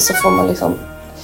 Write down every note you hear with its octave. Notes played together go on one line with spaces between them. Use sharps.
A#4
F#5
C#6